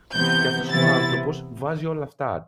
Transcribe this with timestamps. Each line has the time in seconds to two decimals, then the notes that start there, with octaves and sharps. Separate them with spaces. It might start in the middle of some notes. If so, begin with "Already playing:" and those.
0.15 C3 E3 B3 G6
0.70 C3 E3 B3 E4 A6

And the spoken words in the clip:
Και, και αυτός ο άνθρωπος βάζει όλα αυτά.